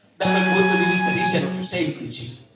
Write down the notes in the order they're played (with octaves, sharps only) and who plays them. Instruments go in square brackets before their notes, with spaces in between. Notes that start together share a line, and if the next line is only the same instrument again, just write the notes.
[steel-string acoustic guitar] F#3 [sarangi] G#5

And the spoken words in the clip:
da quel punto di vista lì, siano più semplici,